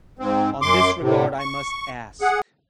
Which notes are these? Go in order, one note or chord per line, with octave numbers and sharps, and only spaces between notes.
G#2 C4
F#2 C6 D6
A2 C3
C#6
G#4 F#5